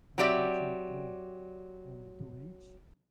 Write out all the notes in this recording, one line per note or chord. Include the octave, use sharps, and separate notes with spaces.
F#3 C4 G4 D5 E5